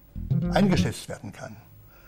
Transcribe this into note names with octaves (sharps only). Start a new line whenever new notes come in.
E1
C3 E3 F3
G#1 F3
D3 G3
F#2 A2 F3 F#3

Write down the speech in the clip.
eingeschätzt werden kann.